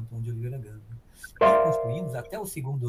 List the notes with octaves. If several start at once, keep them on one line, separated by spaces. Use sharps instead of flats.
A#4 C5 D5 E5 F5 C6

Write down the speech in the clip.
Antônio de Oliveira Gama. E construímos até o segundo